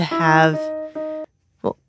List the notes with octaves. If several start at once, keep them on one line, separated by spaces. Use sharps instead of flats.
E4
D#4
D#4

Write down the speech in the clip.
have, well,